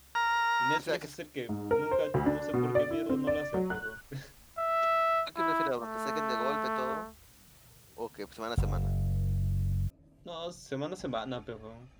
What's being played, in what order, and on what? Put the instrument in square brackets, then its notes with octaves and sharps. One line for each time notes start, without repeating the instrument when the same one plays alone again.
[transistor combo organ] A#5 F6
[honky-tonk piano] G#2
A#4
C5
D2
D4
B2
D5
E4
C4
D5
F#3
F#6
[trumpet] E5
E4
A3
[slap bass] F#1